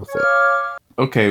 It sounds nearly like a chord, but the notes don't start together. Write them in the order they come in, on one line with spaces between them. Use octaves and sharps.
C#5 G#5 F6 D6 F5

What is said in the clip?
with it. Okay,